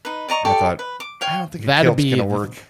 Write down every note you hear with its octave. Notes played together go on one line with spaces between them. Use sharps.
D#4 B4
D5 D#5 A#5 C#6
G4 A4 D5 C#6
B4
D6
C#5 F5 G5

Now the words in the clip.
And I thought, I don't think That'd be going to work.